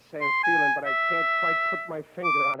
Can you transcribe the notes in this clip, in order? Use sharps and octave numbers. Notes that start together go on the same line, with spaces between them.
C6
G#5
E5
D6